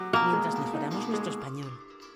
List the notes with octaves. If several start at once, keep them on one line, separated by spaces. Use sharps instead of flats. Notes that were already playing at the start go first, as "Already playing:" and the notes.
Already playing: F#3
B2 A#3
G#3
B2
D#4
B2
G#3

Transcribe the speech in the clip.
mientras mejoramos nuestro español.